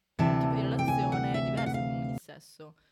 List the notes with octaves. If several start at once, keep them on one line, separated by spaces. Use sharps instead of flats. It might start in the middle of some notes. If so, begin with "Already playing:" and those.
D2 C3 E3 A3 A5
G5
G#5
F#5
E5
F5
F#5
F5